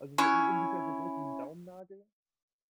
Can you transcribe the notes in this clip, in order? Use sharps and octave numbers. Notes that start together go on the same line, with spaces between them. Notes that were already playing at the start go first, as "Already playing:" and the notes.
C#4 E4 C#5 F#6